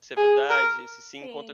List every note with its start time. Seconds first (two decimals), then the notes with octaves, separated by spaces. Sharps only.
0.17 G#4
0.50 A#4